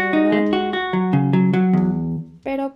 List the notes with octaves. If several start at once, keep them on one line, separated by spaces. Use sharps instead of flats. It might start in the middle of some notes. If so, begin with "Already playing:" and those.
Already playing: F#4
D#4
G#3
F#4
F#4
F#3
C#3
F#3
F#3
E2